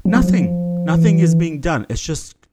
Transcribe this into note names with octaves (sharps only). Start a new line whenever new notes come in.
F3
F3
F#3
F3
E3